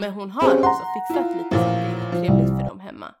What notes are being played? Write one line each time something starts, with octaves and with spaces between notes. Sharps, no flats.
C4 C#4 G4 G#4 C5
F#5 A#5 C6
E4 F4
A1 A#2 F3
F3
C2